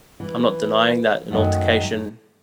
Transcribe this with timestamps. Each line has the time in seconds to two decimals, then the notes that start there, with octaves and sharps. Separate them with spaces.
0.20 E3
1.31 F#2 D#3 F#3 A3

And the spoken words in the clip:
I'm not denying that an altercation